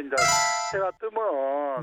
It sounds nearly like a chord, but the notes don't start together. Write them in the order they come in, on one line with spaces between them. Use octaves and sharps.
F5 E5 G5 B5 A5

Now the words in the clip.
이제 해가 뜨면